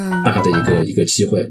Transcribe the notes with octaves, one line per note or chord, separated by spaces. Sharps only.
A#5 F#6
G4 G#5
B5
B1 E6 G6
F1 C2 A2 A4 A6